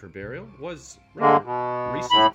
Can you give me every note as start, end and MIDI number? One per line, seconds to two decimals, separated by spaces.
1.20 1.37 50
1.20 1.37 56
1.20 1.37 58
1.44 2.06 47
2.11 2.27 45
2.11 2.27 83